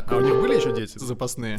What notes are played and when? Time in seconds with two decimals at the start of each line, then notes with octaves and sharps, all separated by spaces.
0.11 G4
0.31 A4
0.49 A#4